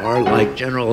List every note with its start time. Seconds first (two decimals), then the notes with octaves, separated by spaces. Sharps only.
0.05 A#5
0.16 G#5
0.26 C#2 C#3 G#3 F#5